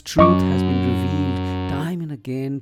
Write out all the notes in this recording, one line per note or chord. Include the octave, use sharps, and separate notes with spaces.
F#2 D#5 C#6 D6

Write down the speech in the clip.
truth has been revealed time and again